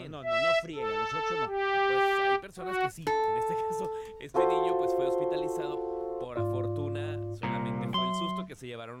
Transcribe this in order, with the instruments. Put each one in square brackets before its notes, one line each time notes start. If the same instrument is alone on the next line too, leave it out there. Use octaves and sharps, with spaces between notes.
[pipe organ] E5
A4
G4
F#4
[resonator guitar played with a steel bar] A4
[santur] F4 F#4 A4 C5
[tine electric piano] G#2 F4 D5
[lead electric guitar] C2 A#2 [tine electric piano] A#5
[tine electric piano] F#3 E5 [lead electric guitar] C6